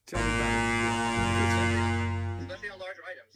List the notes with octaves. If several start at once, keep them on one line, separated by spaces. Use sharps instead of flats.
G#1 A#2
F#1